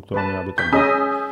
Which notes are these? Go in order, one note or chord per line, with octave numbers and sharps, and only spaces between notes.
B4 A5
G6 B6
C#4 G#4 D#5 G#5 D#6 E6